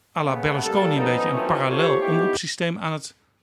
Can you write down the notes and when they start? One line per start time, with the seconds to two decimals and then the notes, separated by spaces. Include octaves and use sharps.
0.24 C#3 A3 B3
0.63 G3 A#3 A4
0.96 F3 B3 C#4 D#4
1.31 D#3 E3 F#3 A3 C4 C#4
1.70 F4 G4 A4 C5 C#5
2.01 B3 D#4 E4 G4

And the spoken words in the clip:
à la Berlusconi een beetje een parallel omroepsysteem aan het